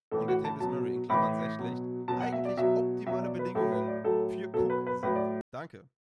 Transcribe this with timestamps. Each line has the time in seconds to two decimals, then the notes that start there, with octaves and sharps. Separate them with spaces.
0.11 A2 E3 A4
0.28 F#4
0.44 A5
0.60 B2 F#3 A5
1.10 A2 E3 B5
1.59 B2 F#3
2.08 B2 F#3 A5
2.20 F#5
2.32 E5
2.45 D5
2.57 B2 F#3 E5
3.06 B2 E5
3.09 F#3
3.23 D5
3.39 B4
3.55 A2 A4
3.58 F#3
3.72 B4
3.88 D5
4.04 A2 F#3 A4
4.53 B2 A4
4.57 F#3
4.70 B4
4.87 B4
5.03 A2 F#3 B4
5.16 D5